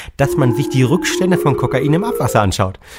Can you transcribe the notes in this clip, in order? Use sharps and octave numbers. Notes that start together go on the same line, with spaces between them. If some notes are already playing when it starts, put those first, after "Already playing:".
F4
D#4
D4
D4
D#4
F4
G#4
G4
G#4
G4
G#4
A#4
C5